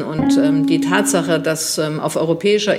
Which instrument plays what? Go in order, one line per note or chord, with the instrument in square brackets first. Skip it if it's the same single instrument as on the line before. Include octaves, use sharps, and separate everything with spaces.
[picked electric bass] C4 C#4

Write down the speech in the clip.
Und ähm, die Tatsache, dass ähm, auf europäischer